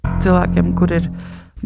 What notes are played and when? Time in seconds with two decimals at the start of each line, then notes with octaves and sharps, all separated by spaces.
0.04 F1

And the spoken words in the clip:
cilvēkiem, kur ir mm,